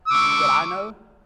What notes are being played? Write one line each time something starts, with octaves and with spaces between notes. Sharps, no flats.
C#6 D6 E6